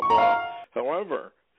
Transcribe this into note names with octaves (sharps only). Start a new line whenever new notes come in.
C#6
A#5
F5